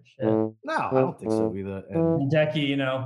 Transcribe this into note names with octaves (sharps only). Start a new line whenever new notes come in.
A2
C3
A2
E3